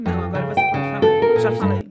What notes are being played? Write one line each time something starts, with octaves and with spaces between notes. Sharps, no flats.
F2
C#3
G5
C#3
A4
A#4
A#2
G2